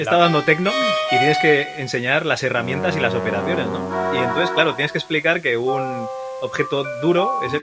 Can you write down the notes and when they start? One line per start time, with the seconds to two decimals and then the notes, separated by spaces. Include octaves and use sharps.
0.22 G4
0.64 D#5 C#6
1.07 F#5
2.58 F#2
3.16 C3
3.89 E4 F#4 A#4
5.67 C5 G5 D6
6.58 D6
6.84 D5 F#6 D7
7.17 G5 C#6
7.43 F2 A5 C6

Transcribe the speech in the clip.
estado dando tecno y tienes que enseñar las herramientas y las operaciones, ¿no? Y entonces, claro, tienes que explicar que un objeto duro es el